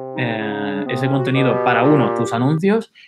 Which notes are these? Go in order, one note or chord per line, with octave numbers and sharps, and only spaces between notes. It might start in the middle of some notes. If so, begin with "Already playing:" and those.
Already playing: C3
D#4
C#3 E4
D#4
D4
D4
C3 B3
C#4
F#4
B2 G4
A#2